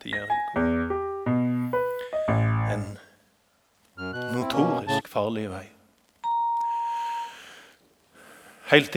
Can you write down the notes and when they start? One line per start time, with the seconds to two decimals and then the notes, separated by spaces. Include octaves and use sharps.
0.13 A#6
0.30 G#5
0.56 E2
0.90 G4
1.26 B2
1.73 B4
2.13 D#5
2.28 A1
3.98 F#2 F6
4.13 B2 F#6
4.40 C4 E4
4.52 B2 A#3 C#4
4.87 A2 C#3 A5
6.24 A#5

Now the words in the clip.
til Jeriko. En notorisk farlig vei. Helt